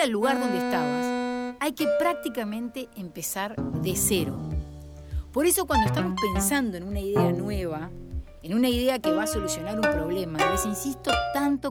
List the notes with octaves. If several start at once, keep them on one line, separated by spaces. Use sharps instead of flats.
B3
A#3 D5
F#1 B1 E2 C#3
E2 C3 D#3 A#3
G1 C#2 C3 G3
F#2 A2 C3
D#2
A5
B2
F#3
C6
G3
C3 F3
D#4
D4
F#4 G4 C#5
D5 F5